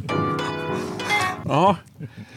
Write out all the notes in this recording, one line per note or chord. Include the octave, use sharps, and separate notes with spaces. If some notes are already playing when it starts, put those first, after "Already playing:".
F#2 D#3 G#3 B3 F4 D5
B4
A#1 G#2 F#3
B4
G#4
F#4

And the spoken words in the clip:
ja.